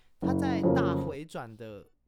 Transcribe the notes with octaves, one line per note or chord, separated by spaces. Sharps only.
F#1
F2 C#3 F#3 A#3